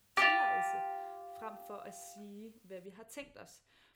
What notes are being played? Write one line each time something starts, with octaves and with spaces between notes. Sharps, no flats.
F4 G4